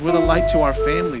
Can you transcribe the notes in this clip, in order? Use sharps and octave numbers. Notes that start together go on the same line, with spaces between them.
E4 F4 E5
G1
A4